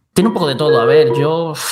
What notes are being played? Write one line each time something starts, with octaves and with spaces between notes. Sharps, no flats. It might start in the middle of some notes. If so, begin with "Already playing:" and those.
F4
A#4 D5
F4